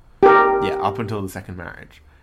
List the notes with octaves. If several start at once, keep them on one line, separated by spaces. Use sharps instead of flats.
G4 A#4